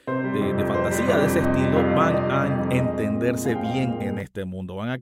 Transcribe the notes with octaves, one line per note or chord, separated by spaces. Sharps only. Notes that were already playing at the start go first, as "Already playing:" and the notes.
C3 C5
G3
F2
F2
C3 C5
G3
F2 D5
F2
C3 D#5
G3
F2 F5
F2
D5
C3 D#5
G3
F2
F2
G#3 D#5
C4
A#2
A#2
G#3 F5
G5
C4 F5
A#2
A#2